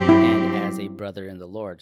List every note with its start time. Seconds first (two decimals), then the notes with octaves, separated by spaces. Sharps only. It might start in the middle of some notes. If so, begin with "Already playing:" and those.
Already playing: G2 F#3 C4 G4
0.09 E4